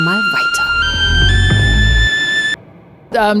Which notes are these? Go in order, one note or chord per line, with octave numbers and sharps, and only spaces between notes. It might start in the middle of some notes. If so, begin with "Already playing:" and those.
Already playing: F6
G6
A6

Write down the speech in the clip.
mal weiter? Ähm,